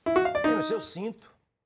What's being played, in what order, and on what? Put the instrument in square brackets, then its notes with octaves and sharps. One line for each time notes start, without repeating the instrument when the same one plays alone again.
[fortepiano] E4
F#4
F5
D5
D#4